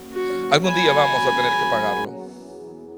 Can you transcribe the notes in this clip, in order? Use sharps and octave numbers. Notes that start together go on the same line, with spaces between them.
F#4
G#5 B5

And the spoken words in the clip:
algún día vamos a tener que pagarlo.